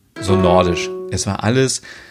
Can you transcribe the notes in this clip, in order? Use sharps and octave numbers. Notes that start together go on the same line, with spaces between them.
E4
F#3
F#4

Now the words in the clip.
so nordisch. Es war alles,